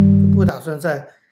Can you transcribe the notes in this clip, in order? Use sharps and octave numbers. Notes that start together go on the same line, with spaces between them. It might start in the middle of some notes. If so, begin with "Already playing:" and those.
Already playing: G2 D#3 G3